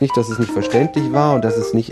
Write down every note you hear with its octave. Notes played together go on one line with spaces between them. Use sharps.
B5
F6
D#4
C5
G5
D#4
E5
E5
A#4
G4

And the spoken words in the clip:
nicht, dass es nicht verständlich war und dass es nicht